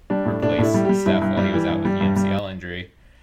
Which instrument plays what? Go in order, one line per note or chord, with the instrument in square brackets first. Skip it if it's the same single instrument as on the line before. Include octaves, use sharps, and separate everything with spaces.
[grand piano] G3 D4
A2
A2 D4
A2 E4
G3
G3 G4
G2 E4
G2
G3
E3
G2
G3
G2
G3